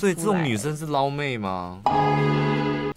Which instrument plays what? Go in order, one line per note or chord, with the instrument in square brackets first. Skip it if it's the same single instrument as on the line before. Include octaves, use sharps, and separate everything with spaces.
[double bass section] D2 [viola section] B3 G#4 [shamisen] G#5 B5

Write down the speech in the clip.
所以这种女生是捞妹吗？